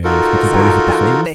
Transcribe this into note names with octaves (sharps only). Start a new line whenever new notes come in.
D#4 F4 F#4 A4 A#4